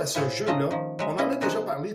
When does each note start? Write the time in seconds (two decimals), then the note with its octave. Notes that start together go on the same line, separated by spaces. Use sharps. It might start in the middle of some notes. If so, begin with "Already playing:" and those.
0.15 A2 E4 F4 G#4 C5 C#5
0.46 A3 C#4 F4 D#5 A5 A#5
0.71 D#3 F3
0.99 F#3 G#3 E5
1.18 B2 C#4 E4 F4 D#5
1.41 C3 F3 G#3 A#3 D4 F#4